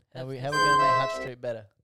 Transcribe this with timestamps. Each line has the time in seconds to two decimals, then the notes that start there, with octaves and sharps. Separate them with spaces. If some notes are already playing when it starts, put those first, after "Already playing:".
0.52 G#2 C6 G6
0.78 E5
1.13 C2